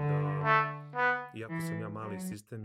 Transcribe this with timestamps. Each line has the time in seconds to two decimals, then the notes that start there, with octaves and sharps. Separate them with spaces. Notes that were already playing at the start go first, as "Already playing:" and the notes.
Already playing: D3
0.44 A3
0.96 B3
1.49 E3
2.03 F#3